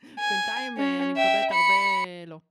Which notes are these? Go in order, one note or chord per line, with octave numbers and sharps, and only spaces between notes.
G#5
C#4
E5 G5
B5 C#7